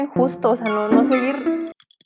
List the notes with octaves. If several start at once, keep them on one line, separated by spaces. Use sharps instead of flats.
F3
C#6 F6
A#3 C4 D4 F#4
D#6 E6 A6 C7 C#7
E4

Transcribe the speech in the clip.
injusto, o sea, no, no seguir